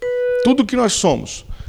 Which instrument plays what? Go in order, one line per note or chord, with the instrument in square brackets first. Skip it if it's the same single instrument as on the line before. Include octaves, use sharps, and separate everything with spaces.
[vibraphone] B4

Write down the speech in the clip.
Tudo que nós somos,